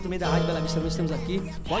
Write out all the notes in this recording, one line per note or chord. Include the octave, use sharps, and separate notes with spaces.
E3 G#3 G4 A4 A#4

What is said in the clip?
também da Rádio Bela Vista, também estamos aqui. Pode